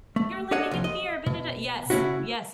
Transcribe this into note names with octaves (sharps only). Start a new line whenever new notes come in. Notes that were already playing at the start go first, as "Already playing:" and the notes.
A3
D4 A4 C#5 D#5 F#5
C2 F3
D#5
B2
C#3 A3 C#4 E4 F#4